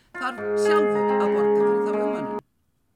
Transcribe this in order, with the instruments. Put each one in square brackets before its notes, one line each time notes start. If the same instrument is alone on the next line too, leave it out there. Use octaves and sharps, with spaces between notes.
[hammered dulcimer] F4
G#2
G#4
A#5
C4
C#3
A#3
G#3